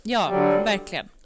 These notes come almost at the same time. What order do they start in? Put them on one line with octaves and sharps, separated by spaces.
G3 F#3 D3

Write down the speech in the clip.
Ja, verkligen.